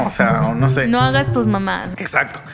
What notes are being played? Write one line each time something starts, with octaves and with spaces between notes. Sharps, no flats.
G3
D#3
D#3
C3
C3
C3
A#2